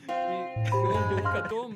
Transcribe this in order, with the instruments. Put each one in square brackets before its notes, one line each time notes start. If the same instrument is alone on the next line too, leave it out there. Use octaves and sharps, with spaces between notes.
[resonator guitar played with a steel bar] C4 F4
[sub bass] A2
[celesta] G4 C5 B5
[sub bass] G2 [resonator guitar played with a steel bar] G#3
[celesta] F5 C6 F6